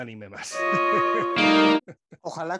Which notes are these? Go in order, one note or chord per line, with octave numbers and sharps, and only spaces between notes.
F4 C#5 D#5
G3 A3 A#3 D#4